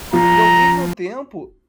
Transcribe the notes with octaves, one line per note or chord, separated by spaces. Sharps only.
F3 F4 A#5